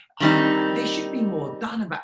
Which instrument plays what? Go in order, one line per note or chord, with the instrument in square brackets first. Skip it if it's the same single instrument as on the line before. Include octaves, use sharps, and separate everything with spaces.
[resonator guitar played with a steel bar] D#3 G3 C4 D#4